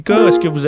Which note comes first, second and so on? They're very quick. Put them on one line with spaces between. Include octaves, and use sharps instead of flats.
A#3 G#4 F4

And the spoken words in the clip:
cas, est-ce que vous